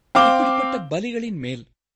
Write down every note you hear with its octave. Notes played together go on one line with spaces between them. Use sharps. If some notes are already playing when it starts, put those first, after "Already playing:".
C4 F5 D6 G7